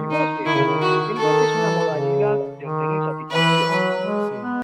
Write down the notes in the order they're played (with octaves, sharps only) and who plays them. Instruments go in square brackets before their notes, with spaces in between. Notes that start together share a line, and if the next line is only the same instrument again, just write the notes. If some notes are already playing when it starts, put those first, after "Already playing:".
Already playing: [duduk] D#3
[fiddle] D#4
[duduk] D#3 [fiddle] E4
[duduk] C#3
D#3
[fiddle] F#4
[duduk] D#3 [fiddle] A4
[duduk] E3
C#3
D#3
[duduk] E3 [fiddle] B4
[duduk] F#3
G#3
B3